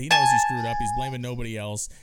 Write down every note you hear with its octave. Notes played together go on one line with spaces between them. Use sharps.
G#5 A5